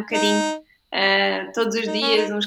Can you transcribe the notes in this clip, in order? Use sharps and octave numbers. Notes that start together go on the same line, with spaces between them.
D#4
D#4
C#4
D#4